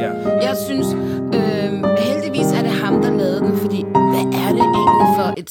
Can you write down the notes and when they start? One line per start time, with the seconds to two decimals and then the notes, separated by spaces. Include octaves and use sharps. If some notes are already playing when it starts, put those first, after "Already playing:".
Already playing: A#2 F3 G#3 F5
0.25 G#2 G3 D#5
0.78 F2 C3 G3
1.31 G#2 D#3 G3
1.83 G#2 G3 D5
2.36 C3 D#3 G3
2.89 F2 D#3 G#3
3.42 G#2 G3
3.94 C3 G3 A#5
4.47 A#2 F3 G#3
4.60 A#5
4.74 C6
4.87 A#5
5.00 G#2 G3 G#5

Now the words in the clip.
Ja. Jeg synes, øh, heldigvis er det ham, der lavede den, fordi hvad er det egentlig for et